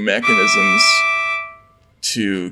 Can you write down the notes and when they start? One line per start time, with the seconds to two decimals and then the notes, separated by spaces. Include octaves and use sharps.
0.23 E5 D6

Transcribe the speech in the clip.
mechanisms to